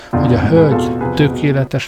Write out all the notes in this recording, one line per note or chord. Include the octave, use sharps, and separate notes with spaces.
F1 E2 D3 D4 F4
A1 G#2 E3
G#4 B4
E2 B2 F4 A4
E2 C3 F3 G#4 B4
B1 B2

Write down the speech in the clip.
hogy a hölgy tökéletes